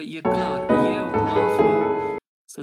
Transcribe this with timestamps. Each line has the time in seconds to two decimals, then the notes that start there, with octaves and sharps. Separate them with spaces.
0.25 B1 A4 C#5
0.69 B2 G#3 D#4 G#4 B4 D#5
1.14 G#2 A4
1.36 G#4 B4
1.58 D#3 A3 E4 G#4
1.81 A4